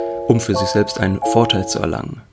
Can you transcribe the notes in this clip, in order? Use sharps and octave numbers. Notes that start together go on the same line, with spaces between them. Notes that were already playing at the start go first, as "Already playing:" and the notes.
Already playing: F4 A#4 C#5 E5 G#5
C5 E5 A5 C#6
E4 A4 C#5 F5 G#5